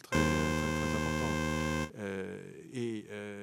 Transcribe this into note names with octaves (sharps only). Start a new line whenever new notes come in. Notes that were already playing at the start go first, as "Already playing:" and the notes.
D#2 C5